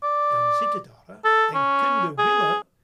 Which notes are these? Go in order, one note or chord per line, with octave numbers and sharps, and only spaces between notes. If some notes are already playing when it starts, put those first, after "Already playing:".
D5
A4
C#4
G#4